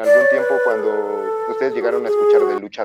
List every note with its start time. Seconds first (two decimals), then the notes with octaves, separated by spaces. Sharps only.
0.05 D5
0.21 C#5
0.38 B4
0.71 A4
0.79 G#4
0.86 A4
1.69 A4
1.73 G#4
1.81 F#4
1.90 G#4
2.07 G#4
2.40 F#4